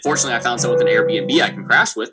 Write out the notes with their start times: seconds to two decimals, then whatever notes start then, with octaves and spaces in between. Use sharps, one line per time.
0.05 F#1 C#2 A6
0.56 C#3 E3 F3 G3 B3 C4
1.33 B5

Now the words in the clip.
Fortunately, I found someone with an Airbnb I can crash with.